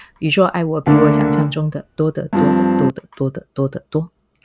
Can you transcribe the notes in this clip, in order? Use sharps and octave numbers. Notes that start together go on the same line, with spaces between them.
D2 D3 A#3 D4
G2 F3 C4